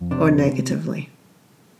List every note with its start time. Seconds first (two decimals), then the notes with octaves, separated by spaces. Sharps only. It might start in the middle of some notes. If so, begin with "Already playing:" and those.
Already playing: F2
0.11 C3 D4